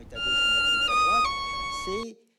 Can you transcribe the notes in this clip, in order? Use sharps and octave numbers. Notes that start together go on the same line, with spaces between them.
F6
D#6
C#6